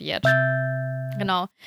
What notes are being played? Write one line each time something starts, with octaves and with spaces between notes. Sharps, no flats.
C3 E5 G6 A6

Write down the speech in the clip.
wird. Genau.